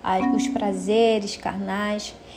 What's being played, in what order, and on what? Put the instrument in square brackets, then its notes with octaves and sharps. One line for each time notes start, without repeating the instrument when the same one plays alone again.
[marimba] B3 C#4 F#5 A#6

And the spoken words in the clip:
os prazeres carnais.